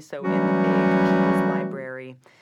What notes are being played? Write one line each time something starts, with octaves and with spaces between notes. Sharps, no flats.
E3 F#3 G3 A3 C#4 F#4